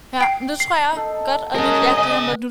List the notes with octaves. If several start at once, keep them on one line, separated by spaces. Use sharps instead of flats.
G5 C7
C7
D#4 A4
G#3 C#4 A#4 D#5 F#5
C#3 G#5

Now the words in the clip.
ja, men det tror jeg godt, og lidt, ja, det her med, at nu er